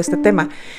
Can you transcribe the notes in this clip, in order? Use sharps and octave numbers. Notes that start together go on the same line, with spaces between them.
D4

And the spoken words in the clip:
este tema.